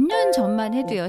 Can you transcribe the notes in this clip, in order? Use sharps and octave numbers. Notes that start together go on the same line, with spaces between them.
C5 F5 A5